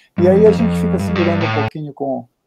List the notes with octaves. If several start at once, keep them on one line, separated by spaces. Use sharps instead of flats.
G2
F2
F2
F2
G2
F2
G2
A2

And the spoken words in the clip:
E aí a gente fica segurando um pouquinho com,